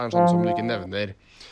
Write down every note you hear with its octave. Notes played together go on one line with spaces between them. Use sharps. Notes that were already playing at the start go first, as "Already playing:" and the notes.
F3